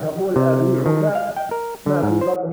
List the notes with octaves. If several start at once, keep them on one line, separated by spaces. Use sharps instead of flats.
C3
D#3
F5
G5
A#4
D3
G#2
C5